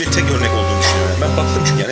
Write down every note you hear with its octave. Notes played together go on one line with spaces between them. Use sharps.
F2 A#2 C#3
G4 C#5
C3 G3
D3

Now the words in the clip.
ve tek örnek olduğunu düşünüyorum. Yani ben baktım çünkü yani